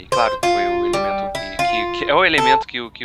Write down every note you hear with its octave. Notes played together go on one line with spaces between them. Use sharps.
C5
F4
G3
E4
F4
A4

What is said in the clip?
E claro que foi o elemento que, que, que é o elemento que, o- que